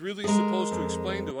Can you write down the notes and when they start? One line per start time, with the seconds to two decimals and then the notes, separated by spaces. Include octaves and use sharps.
0.24 G#4
0.27 G#3 A#4
0.71 F2